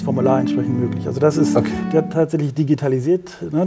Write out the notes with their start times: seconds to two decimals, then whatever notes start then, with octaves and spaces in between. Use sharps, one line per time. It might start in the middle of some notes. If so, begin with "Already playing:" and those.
Already playing: G#2 F3 A3
0.14 D4
0.53 G#2 F3 B3
1.31 A2 F#3 A3 D4
1.70 F#3 F#4